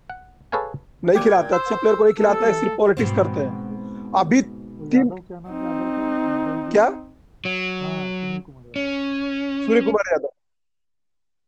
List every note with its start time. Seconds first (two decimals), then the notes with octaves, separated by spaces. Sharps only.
0.10 F#5
0.52 G#4 A4 B4 C#5 F5 G#5
1.15 A#2 G5 D6 G#6
1.52 C5 E6
2.18 C3 A4
2.97 G#2 B2 C4
5.49 C4 D#4
7.45 F#3
8.76 C#4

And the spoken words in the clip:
नहीं खिलाते अच्छे प्लेयर को नहीं खिलाता है सिर्फ़ पॉलिटिक्स करते हैं। अभी टीम क्या नाम यादव था? मुंबई क्या? हाँ सुनील कुमार यादव। सूर्य कुमार यादव।